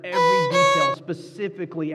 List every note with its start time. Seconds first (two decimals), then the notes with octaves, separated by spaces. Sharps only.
0.13 B4
0.52 C#5